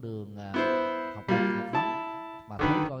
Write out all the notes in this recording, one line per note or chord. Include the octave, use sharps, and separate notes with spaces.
B3 E4 C5
G3 A#3 F4
E4 A5
D3 D#3 B4